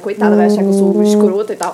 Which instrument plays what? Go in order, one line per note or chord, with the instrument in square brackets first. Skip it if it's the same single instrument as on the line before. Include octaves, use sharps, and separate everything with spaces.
[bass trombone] G#3
G3
G#3